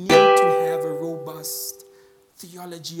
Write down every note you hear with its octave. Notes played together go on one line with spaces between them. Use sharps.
G4 B4 E5 G#5